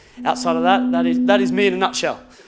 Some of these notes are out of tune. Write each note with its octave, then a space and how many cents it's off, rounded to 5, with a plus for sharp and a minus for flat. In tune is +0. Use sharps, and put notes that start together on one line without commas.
B3 +20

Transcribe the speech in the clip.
Outside of that, that is that is me in a nutshell.